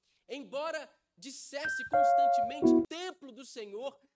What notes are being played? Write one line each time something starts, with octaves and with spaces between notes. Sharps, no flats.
G6
C#5 F5
B3 E4 F#4